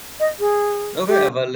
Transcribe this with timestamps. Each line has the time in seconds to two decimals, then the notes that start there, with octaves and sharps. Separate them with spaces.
0.20 D#5
0.39 G#4
1.07 G4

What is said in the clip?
אוקיי, אבל...